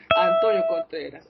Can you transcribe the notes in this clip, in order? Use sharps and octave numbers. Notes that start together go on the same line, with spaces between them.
E5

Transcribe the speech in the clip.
Antonio Contreras.